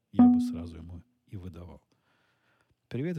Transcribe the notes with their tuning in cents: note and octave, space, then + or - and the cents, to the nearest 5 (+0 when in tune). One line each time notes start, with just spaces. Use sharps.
B3 -10